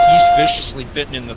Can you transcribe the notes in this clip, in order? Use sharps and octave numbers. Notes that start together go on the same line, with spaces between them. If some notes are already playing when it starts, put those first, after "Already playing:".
Already playing: F5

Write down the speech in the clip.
he's viciously bitten in the